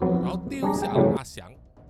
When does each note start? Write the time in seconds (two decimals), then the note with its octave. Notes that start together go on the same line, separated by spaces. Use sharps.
0.02 F2 F#3 B3
0.63 G3 D4 G#4 A#5
0.78 G#4 G5
0.95 A2 C#3 E3 F#3 G3 A3